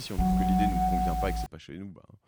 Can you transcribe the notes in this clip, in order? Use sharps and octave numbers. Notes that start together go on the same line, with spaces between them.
A1 F#3 F#5